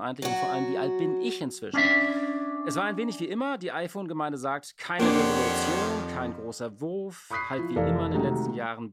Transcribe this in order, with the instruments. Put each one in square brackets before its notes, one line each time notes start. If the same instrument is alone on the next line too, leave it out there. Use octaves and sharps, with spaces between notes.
[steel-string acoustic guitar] F#3 F#4
[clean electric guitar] C#4 D4 E5
[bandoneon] F2 [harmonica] D#3 G4 [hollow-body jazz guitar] A#3 D4 [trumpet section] C5 C#5 F#5
[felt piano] B5 C#6 D#6 F#6 B6 C7
F3 E4
F1 E3 A4 A#4 D5 F5
C3 D#3 G#3 A3 D#4 F#4